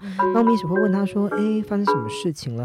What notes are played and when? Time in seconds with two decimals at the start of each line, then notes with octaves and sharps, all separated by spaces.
0.19 F#4 C#5 B5
0.47 B5
0.75 F#4 C#5
1.31 D4 G#4 B4
1.87 D4 G#4 B4 B5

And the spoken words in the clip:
嗯、那我们也许会问他说，哎，发生什么事情了？